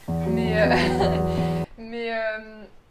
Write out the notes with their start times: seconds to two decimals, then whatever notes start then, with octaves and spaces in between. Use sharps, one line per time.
0.08 E2
0.26 F#3
0.45 E2
0.63 B3
0.82 F#3
1.00 E2
1.19 F#3
1.37 E2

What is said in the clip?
Mais, euh, mais, euh,